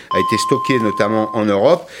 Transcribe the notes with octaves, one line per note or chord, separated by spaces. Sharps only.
C6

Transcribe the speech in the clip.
a été stocké notamment en Europe.